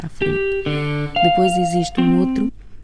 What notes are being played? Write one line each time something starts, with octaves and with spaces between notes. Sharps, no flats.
G4
D3
F5
C4